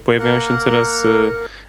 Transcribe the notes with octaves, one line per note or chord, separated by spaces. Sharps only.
A#3 A#4 F#5